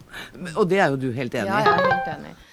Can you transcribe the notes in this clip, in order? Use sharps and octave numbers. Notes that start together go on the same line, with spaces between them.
G#4
G#5
C#5
C5
G5